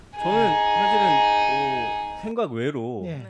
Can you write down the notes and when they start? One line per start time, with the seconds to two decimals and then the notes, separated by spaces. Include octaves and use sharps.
0.18 D#4 G#4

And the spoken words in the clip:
저는 사실은 오, 생각 외로 네.